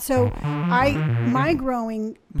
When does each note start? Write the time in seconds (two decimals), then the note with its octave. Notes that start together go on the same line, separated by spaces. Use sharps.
0.16 G#2
0.30 D#1
0.44 D3
0.63 F3
0.80 G#1
0.95 D#3
1.09 A#2
1.35 C#3
1.47 F1